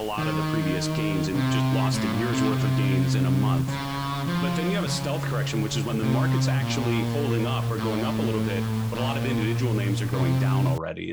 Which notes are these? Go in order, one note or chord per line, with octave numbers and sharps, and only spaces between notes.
D#3
C3
A2
A#2
C3
C3
C#3
F3
C#3
C3
A#2
A2
A#2
C3
C3